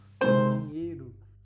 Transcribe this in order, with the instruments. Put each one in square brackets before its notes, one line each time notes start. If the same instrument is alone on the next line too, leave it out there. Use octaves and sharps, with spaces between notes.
[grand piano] C3 D#3 G#3 C4 [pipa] C5